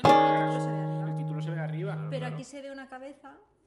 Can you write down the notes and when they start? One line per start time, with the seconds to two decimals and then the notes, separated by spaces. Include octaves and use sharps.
0.05 D#3 C#4 G#4 D5